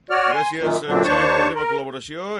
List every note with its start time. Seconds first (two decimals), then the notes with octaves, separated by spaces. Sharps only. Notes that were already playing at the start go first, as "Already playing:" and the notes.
0.10 F#4 C#5 D5 F6
0.31 G#5 C6
0.59 F#2 A#2 D#3
0.88 F#2 A#2 D3 F#3 C4 D4
1.04 D#2 D4 C5 C#5 A5 C#6
1.55 A#4